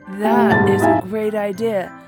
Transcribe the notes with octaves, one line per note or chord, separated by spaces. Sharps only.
A3 G4 G#5
E1 E2 G#2 G3 A5 A6
D#4 E4 E5 F5 G#5 A5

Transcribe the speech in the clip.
That is a great idea.